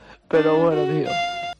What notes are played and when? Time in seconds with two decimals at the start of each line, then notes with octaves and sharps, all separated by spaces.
0.33 D4
0.72 F#4
1.07 F5